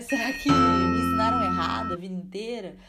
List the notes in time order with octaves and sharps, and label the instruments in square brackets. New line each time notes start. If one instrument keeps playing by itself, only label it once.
[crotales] A#6 D#7 E7
[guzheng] F2 A3 [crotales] E6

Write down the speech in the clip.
Será que me ensinaram errado a vida inteira?